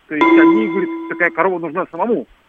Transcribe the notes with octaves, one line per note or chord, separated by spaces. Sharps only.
E4